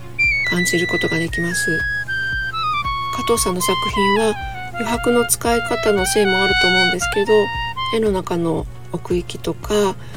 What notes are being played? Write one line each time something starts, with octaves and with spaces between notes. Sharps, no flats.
D7
C#7
B6
B6
A#6
G#6
G6
E6
D#6
D6
C#6
C6
C6
B5
G#5
G5
F#5
F5
E5
F5
F5
E5
F5
F#5
G5
G#5
F#5
F5
A5
A#5
C6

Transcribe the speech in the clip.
感じることができます。加藤さんの作品は余白の使い方のせいもあると思うんですけど絵の中の奥行きとか